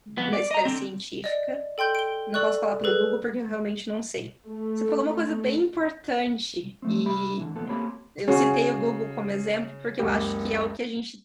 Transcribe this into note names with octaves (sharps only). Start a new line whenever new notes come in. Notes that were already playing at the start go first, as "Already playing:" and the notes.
F2 B3
D5
D#5 A#5
D3 C4
D5 D#5
A4 G5 C6 G6 G7
D7 G7
A4 D5 C#6 F#6
G#4 A4 B4
A3
F3 A3 C4
C2 G4 E5 B5
G#2 D3 E3
D2 A#2 F3 B3 A4
A#3 C4 G4 A4 C#5 B5
C#3 C#4 F#4 G#4
F#1 C#2 G4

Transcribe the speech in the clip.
na esfera científica. Não posso falar pelo Google porque eu realmente não sei. Você falou uma coisa bem importante e eu citei o Google como exemplo porque eu acho que é o que a gente